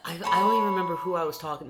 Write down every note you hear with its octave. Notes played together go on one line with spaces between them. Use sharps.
A4 C#5 B5